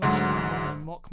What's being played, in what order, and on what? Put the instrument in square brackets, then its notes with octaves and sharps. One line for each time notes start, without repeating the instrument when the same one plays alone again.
[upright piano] D2 G#2 D3 F#3